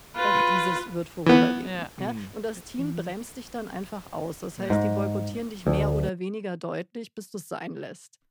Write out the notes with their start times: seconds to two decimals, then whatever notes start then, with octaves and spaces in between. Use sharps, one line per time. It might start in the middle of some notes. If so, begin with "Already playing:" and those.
0.16 F4 B4
1.27 E3 B3
4.70 G#2
5.67 D2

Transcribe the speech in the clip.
Auch dieses wird vorübergehen. Ja. ja? Mhm. Und das Team mhm. bremst dich dann einfach aus. Das heißt, ja. die boykottieren dich mehr oder weniger deutlich, bis du es sein lässt.